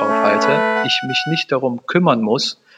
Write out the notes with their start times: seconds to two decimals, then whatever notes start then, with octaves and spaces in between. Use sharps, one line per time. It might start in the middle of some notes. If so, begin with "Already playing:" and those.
Already playing: C#4
0.08 A3
0.42 B4
0.75 F#5
1.08 F#5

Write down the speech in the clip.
aufhalte, ich mich nicht darum kümmern muss,